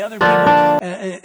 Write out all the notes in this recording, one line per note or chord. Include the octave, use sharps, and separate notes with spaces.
D3 F3 A#3 D4 F4
D4